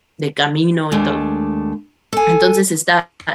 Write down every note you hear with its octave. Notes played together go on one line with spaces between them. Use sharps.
D#2 G#3 A3 D4
A4 G#5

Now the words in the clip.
de camino y todo. Entonces está,